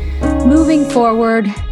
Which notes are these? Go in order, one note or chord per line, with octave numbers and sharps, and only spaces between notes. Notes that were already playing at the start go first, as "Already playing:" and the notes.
D#3 C#4 D#4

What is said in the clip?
moving forward